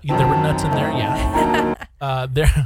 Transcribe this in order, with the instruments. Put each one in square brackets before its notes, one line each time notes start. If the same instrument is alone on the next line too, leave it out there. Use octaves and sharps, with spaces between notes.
[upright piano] F#2 D#3 F#3 C4 [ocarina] A5
[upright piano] A2 A3 C4 D#4 [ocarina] A5
[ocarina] A5
[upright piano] D#2 D3 F#3 A#3 D#4 [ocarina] A#5
[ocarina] A5